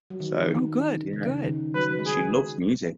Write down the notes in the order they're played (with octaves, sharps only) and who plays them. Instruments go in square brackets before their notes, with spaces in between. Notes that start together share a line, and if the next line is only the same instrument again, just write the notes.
[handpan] F#3
D#3
D#3
C#3
D#3
C#3
D#3
[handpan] F#3 [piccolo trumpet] B4
[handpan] G#3
[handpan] F#3 [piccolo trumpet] G#4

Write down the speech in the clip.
So, oh, good, yeah, good. She loves music.